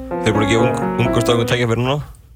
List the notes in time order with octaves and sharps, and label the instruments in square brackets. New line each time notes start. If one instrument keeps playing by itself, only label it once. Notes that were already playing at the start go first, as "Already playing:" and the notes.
Already playing: [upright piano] C4
[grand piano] F3 [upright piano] B3
[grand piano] C#4
[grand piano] C#3 [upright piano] A#3
[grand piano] F#3
[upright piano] C4 [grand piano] E4
[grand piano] B3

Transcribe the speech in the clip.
þeir búin að gefa ung, ungu strákum tækja fyrir núna